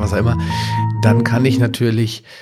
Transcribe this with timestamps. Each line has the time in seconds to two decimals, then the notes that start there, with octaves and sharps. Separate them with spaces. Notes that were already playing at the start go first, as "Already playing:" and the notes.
Already playing: F2 A3 B5
0.21 E3
0.50 A2 A#5
0.78 A2
1.06 A#3
1.35 C4